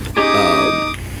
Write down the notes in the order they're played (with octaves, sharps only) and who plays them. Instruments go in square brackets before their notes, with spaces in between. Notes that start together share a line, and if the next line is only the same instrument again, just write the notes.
[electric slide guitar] C#4 G4 G#4 [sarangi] D#4 [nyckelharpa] D6 D#6